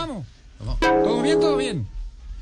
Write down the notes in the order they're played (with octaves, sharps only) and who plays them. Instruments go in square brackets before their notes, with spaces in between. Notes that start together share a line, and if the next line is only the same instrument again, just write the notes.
[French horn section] E3 D4 G#4 [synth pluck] E4 C5 F#5